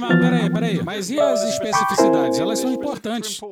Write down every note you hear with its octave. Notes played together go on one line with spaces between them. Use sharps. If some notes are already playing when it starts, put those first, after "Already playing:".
E3 F3 B3 F6 A6
D5 E5
G5 B5 C#6 D6 G6
C4 E4 A#4 C5 G#5